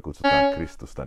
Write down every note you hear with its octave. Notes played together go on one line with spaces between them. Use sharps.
C#4